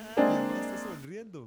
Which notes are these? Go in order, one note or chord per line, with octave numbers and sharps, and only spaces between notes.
G#3 A#3 C4 D4 G#4